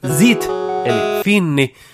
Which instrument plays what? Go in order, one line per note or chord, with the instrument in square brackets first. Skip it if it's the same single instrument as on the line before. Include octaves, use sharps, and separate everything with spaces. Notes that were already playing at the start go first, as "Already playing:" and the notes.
[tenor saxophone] F#3
[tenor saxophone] E3 [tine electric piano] F#4
[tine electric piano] G#4
F#4
[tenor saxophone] F#3 [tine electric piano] G#4
[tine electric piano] F#5
[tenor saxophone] G#3 [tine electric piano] E5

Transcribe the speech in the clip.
Zit, eli Finni,